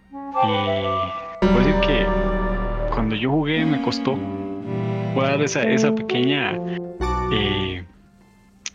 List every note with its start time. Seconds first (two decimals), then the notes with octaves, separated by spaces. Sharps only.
0.10 C#4
0.34 C5 G5 A5 D6
0.46 B4 F#5
0.65 E5
0.82 E5 D6
1.42 D#1 F#3 G3 D5
3.54 A#3 B3 C#4
4.12 G2
4.63 A#2 E3 G3
5.62 A3
6.09 F#4
6.49 F3
7.00 B1 F#4 A5 D6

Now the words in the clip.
y puedo decir que cuando yo jugué me costó. Voy a dar esa, esa pequeña, eh,